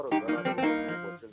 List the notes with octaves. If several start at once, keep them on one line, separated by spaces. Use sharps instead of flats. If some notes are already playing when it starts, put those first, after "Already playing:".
G2 D#4 G4
A#3 D#4
F3
G3 C4
C4
G2 A#3 D#4
F3